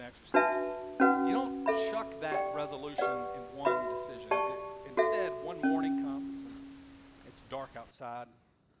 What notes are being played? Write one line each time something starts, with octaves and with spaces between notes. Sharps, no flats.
D4 F#4 B4 E5 A5
C#4 F#4 B4 F#5
A4 E5 B5
G4 D5 G5
G4 B4 D5 F#5
F#4 B4 E5 B5
G4 D5 A5 C#6
F#4 A4 E5
C#4